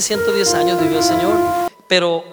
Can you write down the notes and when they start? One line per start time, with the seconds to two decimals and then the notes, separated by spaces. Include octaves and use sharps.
0.14 A#4
0.46 F4
0.78 E4
0.94 F4
1.09 E4
1.25 F4
1.41 F4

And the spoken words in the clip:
110 años vivió el Señor. Pero